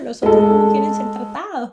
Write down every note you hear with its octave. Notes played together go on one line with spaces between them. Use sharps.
G#3 A4